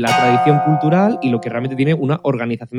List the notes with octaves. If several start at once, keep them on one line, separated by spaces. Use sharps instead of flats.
F3 D#5 F#5 A#5